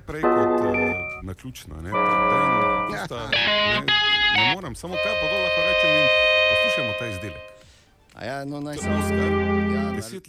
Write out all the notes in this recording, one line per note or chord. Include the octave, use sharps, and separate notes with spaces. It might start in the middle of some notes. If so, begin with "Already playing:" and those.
F#3 B3 F4 G#4 D#5 A5 E6
D7
G#2 C#3 F#3 B5 D6
D5 G#5
G#3
G#4
F#5 A#5
C5 D#5
F2 G#3 G4